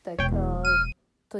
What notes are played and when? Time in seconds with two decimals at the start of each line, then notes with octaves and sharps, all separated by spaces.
0.19 E1 B2 C#5 G5
0.32 E2
0.65 F6 D#7